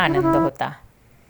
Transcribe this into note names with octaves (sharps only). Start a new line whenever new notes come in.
E4
F#4
E4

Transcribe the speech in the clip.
आनंद होता.